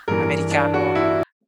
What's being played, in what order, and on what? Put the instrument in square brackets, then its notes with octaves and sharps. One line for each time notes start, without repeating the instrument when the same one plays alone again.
[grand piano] G2 E3 A#4
D4
F#4
E4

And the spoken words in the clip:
americano,